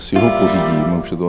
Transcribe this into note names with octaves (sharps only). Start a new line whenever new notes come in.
G3 A#3 F4 E5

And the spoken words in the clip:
si ho pořídím, už je to